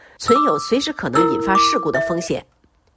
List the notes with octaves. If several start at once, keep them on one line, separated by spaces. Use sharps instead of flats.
E6
D6
E4 A#4 E6
D6
E5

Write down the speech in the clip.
存有随时可能引发事故的风险。